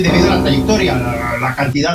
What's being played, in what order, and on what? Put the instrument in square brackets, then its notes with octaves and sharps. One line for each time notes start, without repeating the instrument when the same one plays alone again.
[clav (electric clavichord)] C2 F2 F#3 D4 D#4 C5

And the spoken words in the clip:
debido a la trayectoria, la, cantidad